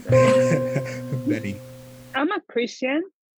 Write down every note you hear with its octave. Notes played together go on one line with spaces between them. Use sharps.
B2 C5